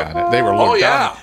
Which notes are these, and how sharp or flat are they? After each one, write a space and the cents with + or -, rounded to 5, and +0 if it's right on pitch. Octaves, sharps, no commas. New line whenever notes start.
F4 -10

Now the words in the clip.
at. They were oh, looked Oh, yeah. down.